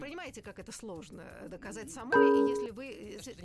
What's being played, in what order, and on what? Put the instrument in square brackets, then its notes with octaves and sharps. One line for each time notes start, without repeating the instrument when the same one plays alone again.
[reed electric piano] C#4 A#4 [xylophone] G#4 B5 G6